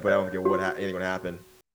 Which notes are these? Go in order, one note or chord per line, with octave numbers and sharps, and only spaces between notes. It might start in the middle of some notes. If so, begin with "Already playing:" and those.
C#5
F#4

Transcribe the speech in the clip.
but i don't think it would ha- anything would happen.